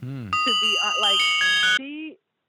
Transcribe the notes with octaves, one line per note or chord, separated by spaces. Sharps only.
D#6
F#7
F7
G7
C#7
G#6
F#6